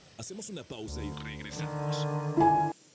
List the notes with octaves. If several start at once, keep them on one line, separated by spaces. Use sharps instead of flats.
D2
D3 D#3
E4 G#5